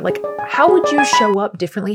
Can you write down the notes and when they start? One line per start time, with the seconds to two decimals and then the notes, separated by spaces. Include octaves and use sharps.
0.10 G#4
0.24 D5
0.39 G#5
0.54 B5
0.68 G#4
0.84 D5
0.98 G#5
1.13 B5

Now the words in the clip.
Like, how would you show up differently?